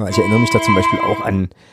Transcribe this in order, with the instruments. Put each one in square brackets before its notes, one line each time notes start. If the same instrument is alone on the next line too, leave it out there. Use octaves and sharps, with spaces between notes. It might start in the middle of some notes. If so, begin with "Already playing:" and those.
[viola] E4 C6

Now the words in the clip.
Ich erinnere mich da zum Beispiel auch an,